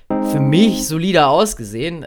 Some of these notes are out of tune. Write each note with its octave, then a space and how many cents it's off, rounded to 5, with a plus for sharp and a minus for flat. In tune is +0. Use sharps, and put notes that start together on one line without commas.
G#3 +0 C4 +5 D#4 -5